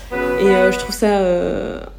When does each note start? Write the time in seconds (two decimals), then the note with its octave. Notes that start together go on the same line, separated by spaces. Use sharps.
0.11 C#3 F#3 B3 B4
0.43 B3 B4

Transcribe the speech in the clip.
Et euh, je trouve ça